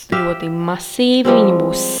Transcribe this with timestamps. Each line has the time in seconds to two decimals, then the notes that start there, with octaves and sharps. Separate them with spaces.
0.12 G4 E5 F5
1.25 F3 G3 G#3 C4